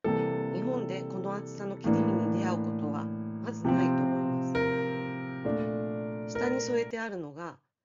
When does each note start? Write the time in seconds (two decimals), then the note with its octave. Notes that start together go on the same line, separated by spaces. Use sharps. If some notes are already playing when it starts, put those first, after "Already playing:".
0.04 C3 E3 G3 A#3 A4
1.84 A2 E3 A#3 D4
3.65 C3 F3 C4
4.55 A#4
5.44 A#2 A3 D4
6.35 A#4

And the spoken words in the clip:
日本でこの厚さの切り身に出会うことはまずないと思います。下に添えてあるのが